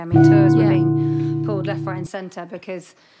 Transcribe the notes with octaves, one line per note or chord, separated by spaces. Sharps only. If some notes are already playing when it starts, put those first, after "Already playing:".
A#2 D3 E4 F4 F#5